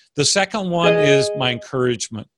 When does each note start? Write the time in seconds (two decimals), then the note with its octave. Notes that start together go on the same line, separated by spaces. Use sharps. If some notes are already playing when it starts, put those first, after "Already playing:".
0.84 G#4 D#5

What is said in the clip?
The second one is my encouragement.